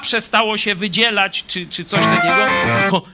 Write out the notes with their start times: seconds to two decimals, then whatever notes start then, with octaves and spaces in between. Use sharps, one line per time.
1.96 E3 A3
2.16 F5
2.29 C4
2.48 A4 C5
2.63 E2 A#2
2.74 G3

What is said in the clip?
przestało się wydzielać, czy, czy coś takiego, tylko